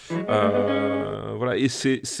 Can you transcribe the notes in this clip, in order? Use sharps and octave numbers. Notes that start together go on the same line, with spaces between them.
E3
F#3 G#3
B3
A3
B3
C#4